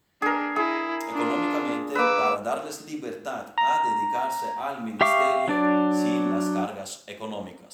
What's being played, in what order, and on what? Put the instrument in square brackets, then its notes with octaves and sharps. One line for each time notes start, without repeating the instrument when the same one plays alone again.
[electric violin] D4 [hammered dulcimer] G#4 A#4
[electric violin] E4 [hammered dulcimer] G#4
[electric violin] D4 F4
[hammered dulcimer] A#3 B4 [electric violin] D6 E6
[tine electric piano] A#5
[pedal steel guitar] G4 E5 F5 C#6 D6
F#3 D4 D5